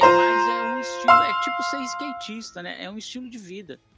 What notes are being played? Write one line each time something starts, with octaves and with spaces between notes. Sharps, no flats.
F4 C5 A#5
F5 C6 E6